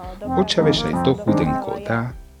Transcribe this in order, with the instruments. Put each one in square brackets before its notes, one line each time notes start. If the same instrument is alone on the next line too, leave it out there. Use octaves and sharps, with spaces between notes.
[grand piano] F1 [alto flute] C4
[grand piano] F2 D#3 G#3 D#4 [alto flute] A#3
[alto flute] A#3
[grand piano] F2 [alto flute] C4
[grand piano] D#3 G#3 C4 D#4 [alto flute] D4
[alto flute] C4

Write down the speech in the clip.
očavešaj dochuden koda,